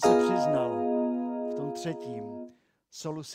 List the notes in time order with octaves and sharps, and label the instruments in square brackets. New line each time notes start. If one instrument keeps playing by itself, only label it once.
[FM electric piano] B3 F4 G#4 D#5 F5 A#5